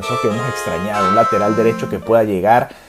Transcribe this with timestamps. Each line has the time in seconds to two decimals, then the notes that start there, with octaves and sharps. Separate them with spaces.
0.02 A4 A#4 C5 E5 A5 D6
0.30 F4 G#4 D#5
0.93 G3 F4 F#5 E6 G6 C#7
1.13 C4 C#5 E5
1.43 F3 A3
2.02 A#4 D5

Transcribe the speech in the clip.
Eso que hemos extrañado, un lateral derecho que pueda llegar